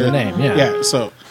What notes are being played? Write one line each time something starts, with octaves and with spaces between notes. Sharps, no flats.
F4
B3
C4
F3
G#4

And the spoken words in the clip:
the uh, name, yeah. Um, yeah. So,